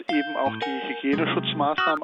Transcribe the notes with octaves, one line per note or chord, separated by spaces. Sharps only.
F5 G6 E7 G7
A2
A#4 F#5 G#5
C3 F#3 G#3
F#4 D#6 F6